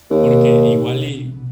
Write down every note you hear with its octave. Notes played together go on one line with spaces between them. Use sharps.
D#2